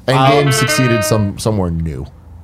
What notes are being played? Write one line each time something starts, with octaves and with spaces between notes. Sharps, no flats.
A#3
F4
A3
A3
D#4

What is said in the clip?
Endgame succeeded some somewhere new.